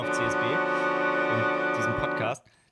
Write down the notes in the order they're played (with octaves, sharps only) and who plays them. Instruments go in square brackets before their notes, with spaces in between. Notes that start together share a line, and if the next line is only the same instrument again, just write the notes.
[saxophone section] D3 F3 B3 C#4 D4 F#4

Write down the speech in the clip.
auf CSB und diesem Podcast.